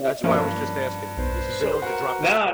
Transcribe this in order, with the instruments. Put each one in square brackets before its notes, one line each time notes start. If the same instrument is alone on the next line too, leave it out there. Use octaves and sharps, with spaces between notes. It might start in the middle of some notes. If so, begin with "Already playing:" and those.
[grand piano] G2 [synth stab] F3 A#3 C#4
[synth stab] B1 [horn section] B4 C5
[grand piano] F#4 A#4